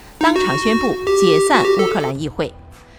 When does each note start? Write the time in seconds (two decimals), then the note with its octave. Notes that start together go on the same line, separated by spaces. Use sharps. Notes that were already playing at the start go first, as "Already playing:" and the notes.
0.21 D#4
0.36 F#4
1.07 G4
1.55 F#4
1.65 G4
1.79 A4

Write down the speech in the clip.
当场宣布解散乌克兰议会。